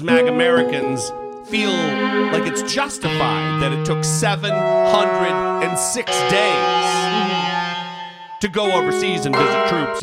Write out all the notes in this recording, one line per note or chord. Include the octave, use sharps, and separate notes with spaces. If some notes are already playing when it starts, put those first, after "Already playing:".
B3
G#4
G#4
G#3 C4
D#3
F#3 E5
F3 F#3 B4 G#5
A5
G#3 F#4
G3 A#4 E5 C6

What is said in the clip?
MAGA Americans feel like it's justified that it took 706 days mm-hmm. to go overseas and visit troops